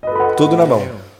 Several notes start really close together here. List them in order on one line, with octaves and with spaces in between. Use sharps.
D#5 B4 A4 B5 F#5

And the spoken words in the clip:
Tudo na mão.